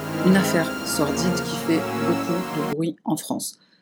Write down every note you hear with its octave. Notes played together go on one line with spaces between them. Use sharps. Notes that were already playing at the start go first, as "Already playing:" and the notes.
Already playing: G2 D#3 G#3 C4 E4 F6
E2 C#3 F3 A#3
F6
A2 F#3 A#3 C#4 E6
D#3 F#3 A#3 C6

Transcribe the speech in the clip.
Une affaire sordide qui fait beaucoup de bruit en France.